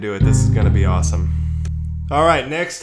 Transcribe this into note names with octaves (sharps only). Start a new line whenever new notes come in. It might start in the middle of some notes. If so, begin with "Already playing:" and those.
G#1 C3
D#1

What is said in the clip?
do it. This is going to be awesome. All right, next